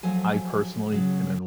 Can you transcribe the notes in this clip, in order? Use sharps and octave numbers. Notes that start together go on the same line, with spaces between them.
F3 F#3 A3 G#5
C#3 F#3